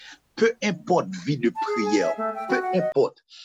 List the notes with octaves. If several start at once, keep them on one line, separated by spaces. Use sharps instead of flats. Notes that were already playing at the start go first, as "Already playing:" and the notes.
A5
G#4
G#5
E5
A3
G5
F#4
F#5
D#5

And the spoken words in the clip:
Peu importe vie de prière, peu importe.